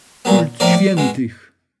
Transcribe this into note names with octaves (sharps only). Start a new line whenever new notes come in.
A#2 F#3 B3
A2 F3 A#3 D5
B2 G#3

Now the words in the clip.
kult świętych,